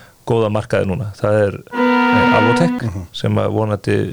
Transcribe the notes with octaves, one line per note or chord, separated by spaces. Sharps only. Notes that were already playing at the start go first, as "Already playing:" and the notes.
B3 A#4